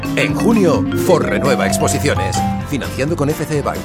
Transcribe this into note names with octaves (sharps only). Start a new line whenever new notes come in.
D#3 C#4
D#3 D4
G3 C#4
G#2 C4
G#2 C#4
D#3 F4
A#4
G3 B4
D#5
G3
E5
G3 F#5
F#2 F5
E5
F#2 F5
F#2
A#2 G#5
G3 G5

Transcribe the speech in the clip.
En junio, Ford renueva exposiciones. Financiando con FCE Bank.